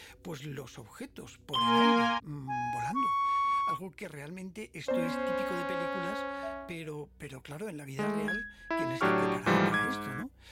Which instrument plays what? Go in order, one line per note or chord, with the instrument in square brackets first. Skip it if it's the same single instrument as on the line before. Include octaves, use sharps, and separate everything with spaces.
[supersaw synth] A#3 A#4 G#5 [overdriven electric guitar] C6
[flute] G#5
C#6
[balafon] B3 D5 [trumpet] C#4 [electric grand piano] C5
[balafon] E5
[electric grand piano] G#3 A3
G#6
E4
A2 F#3 D4 G4 C#6 F6
G#2 E3 F3 G3 A3
G#2 D6 G#6